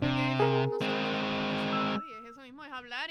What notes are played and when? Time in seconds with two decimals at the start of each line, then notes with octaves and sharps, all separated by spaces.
0.02 C3 D4
0.40 G#4 A#4
0.81 G#3 C4
1.73 E6